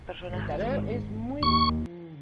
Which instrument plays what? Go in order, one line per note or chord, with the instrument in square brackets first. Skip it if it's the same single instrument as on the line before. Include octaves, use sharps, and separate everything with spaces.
[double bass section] G#1 G#2
[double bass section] D#2 [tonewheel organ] C#6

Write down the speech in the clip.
personas El tarot así. es muy mm,